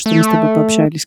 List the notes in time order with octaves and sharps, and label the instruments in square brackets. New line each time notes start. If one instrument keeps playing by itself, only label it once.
[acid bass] A3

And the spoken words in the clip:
что мы с тобой пообщались.